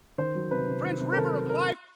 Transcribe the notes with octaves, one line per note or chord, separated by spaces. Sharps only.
D#3 C5
F#3
C3 B4
C3
D#3
C3
A#4
D#3 A4
F#3
C3 A#4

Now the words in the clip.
Friends, River of Life